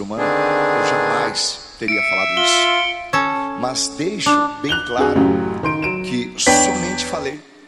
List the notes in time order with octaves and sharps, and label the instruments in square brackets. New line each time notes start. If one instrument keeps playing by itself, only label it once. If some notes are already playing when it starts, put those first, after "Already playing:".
[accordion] D3 D#3 B3 C4 D4 G#4
[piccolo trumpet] E5 [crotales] C#7 D7
[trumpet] F4 [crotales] G7
[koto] C#4 A4
D4
[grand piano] F#6 F7 G7
F2 D4 F#4 G#4 F#6
A1 F#2 A2 C#3 F#3 G4
D#3 C6 D7
F#3 D7 E7
E2 D4 B4 C#5 G5 B6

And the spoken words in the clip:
humano, eu jamais teria falado isso. Mas deixo bem claro que somente falei